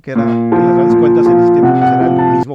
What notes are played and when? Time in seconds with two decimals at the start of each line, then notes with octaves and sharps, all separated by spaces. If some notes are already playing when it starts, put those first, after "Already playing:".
0.16 A#2
0.52 F3
0.90 A#2
1.26 F3
1.62 C3 F#5
1.82 F#5
2.00 F3
2.18 A5